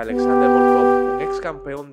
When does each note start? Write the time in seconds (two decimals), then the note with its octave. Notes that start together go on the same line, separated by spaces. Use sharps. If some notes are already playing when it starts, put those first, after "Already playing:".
0.12 B3 G4